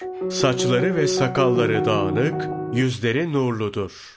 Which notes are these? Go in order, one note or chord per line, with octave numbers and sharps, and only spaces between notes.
F#4
F#3
F#3
F#3
F#3
F#3
F#4
F#3
D#3
F#4
D#3
D#3
F#4
F#4